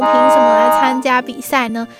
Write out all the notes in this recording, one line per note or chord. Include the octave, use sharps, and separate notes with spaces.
G#3 D#4 G#4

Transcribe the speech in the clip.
凭什么来参加比赛呢？